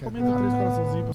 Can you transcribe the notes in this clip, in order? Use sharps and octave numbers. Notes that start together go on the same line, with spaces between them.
A2 B3